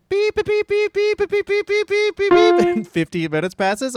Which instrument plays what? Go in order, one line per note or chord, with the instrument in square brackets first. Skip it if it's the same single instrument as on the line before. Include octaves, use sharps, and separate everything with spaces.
[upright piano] F4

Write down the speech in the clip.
Beep beep beep beep beep beep beep beep beep beep beep beep. 15 minutes passes.